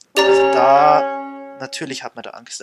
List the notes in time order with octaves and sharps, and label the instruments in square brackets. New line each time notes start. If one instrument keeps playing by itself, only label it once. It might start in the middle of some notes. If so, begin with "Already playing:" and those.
[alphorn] C#4 [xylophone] G4 D5 A#5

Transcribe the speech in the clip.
Also da, natürlich hat man da Angst.